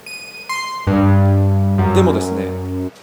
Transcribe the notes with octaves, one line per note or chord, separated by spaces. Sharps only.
D#7
C6
G2
F#2